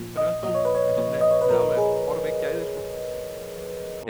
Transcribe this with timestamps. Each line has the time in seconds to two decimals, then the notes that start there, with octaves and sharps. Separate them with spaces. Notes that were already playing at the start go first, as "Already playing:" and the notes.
Already playing: A#2 F3
0.17 D#5
0.43 A#2 F3 D#5
0.55 C#5
0.65 B4
0.75 C#5
0.97 A#2 F3
1.21 D#5
1.31 C#5
1.41 B4
1.50 A#2 F3 A#4
1.77 G#4